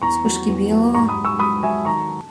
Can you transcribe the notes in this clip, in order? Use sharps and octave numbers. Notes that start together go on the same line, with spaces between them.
E2 A#5 C#6
F#3
E2
F#3
G#2 A#5 C#6
B5 D#6
G#2
C#6 E6
F#3 B5 D#6
F#3 E5 G#5
D#3 A#5 C#6